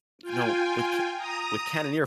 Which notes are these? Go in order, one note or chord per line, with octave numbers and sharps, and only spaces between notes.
F4 G5 G#5
A#5 D#6